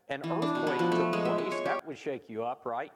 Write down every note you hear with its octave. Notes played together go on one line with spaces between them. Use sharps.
E3
D4
B2
B3
F3
A3
G#3
E5
G#3
C#5
G4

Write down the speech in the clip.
An earthquake took place. That would shake you up, right?